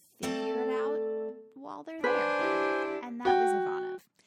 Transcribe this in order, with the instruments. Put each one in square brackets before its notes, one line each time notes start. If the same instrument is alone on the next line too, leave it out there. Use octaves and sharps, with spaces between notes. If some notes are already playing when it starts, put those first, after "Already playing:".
[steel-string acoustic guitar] A3 C4 A4 D5 A5
[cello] D4 [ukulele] B4 [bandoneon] C5 G#5
[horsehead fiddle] E4 G4
[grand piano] F#4 G5